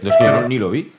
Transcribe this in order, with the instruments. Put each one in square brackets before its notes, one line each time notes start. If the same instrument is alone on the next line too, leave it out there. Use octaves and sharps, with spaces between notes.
[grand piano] E5
D5